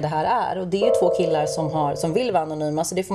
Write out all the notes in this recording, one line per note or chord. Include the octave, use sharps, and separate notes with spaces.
A#4 C5 C#5 D#5 E5